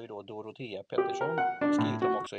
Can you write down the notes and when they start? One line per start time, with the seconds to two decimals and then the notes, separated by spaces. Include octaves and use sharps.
0.98 G4
1.21 A#4
1.38 F#5
1.61 D4
1.78 A2
2.02 F#4